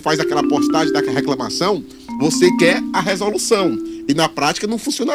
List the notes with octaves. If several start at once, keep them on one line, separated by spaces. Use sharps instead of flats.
G4
F4
D4
C4
D4
D4
E4
G4
G4
C4
A#3
C4
C4
A#3
D4
E4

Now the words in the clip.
faz aquela postagem, daquela reclamação, você quer a resolução. E na prática não funciona